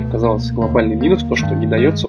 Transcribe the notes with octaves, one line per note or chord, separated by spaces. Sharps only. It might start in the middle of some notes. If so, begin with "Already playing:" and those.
Already playing: C#2 B2 A3
A#3
D#2 D3 A#3
A#3
G2 D#3 A3
G#3